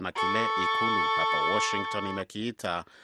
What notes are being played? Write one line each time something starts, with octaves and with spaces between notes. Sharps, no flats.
A4 C#6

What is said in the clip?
na kile ikulu hapa Washington imekiita